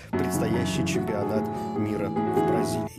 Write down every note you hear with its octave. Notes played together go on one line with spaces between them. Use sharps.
F#2 F#4
C#3 E3
F#2
C#3 E3
A2 F#4
A4
F#3
G#4
A2 G#4
F#3
A2 G#4
E3
A2 G#4
F#4
E3 G#4
F#4
A2 E4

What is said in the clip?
предстоящий чемпионат мира в Бразилии.